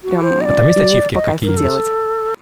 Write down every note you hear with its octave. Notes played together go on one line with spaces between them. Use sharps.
F#4
C5
D#5
D5
D#5
A#4
A4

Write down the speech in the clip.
Прям а там есть ачивки по кайфу делать.